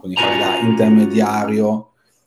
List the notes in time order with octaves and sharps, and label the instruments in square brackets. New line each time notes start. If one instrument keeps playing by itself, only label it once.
[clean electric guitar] C#4 F4 F#4 A#4 G#5 A#5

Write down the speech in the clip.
Quindi fare da intermediario